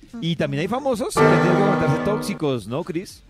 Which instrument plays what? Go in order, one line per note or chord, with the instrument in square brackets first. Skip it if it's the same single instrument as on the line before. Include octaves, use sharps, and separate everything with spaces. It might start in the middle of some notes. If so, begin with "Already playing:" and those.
[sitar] D#2 G3 [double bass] D#3 [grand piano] B3 D6 [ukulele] A4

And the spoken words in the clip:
Y también hay famosos que han tenido que aguantarse tóxicos, ¿no, Cris?